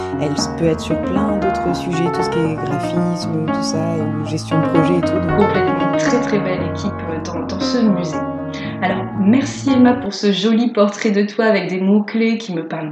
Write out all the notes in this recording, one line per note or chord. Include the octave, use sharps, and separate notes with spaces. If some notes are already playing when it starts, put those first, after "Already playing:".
Already playing: F#2 F#4
C#3
D#2
F1
D#2 D#4
C4
D#2 C#4
D#4
C#2 F4
C#3
C#3 F#4
A4
F#4
C#2 A4
A#4
A#1
F#4
F3 F4
D#4
F3
A2
A1 C#4
A2
A1
A1
D#3 C#4
C4
F2 C#4
F#1 D#4
D#4
D#3 F#4
A4
D#3 F#4
C#4
D#3 C#4
D#4
C#2 C#4
D#3
F#1
F#1
F#1
F2
F2 C4
D#3
F2 C#4
D#3
A2
A#1
A2
A#1
F#2 C#4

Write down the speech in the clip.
elle peut être sur plein d'autres sujets, tout ce qui est graphisme, tout ça et ou gestion de projet et tout. Donc Complètement, une très très belle équipe dans, dans ce musée. Alors, merci Emma pour ce joli portrait de toi avec des mots-clés qui me parlent